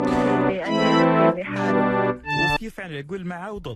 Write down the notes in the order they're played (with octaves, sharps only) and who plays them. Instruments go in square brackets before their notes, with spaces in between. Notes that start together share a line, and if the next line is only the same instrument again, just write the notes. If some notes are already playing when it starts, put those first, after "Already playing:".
Already playing: [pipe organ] C3 F#3 B3 D4
E3 A3 C4 E4 B5
B2 G3 D4
D3 A5